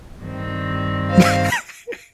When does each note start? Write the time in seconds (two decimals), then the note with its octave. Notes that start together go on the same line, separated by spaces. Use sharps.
0.21 G2 D#3 C4
1.10 C5 F5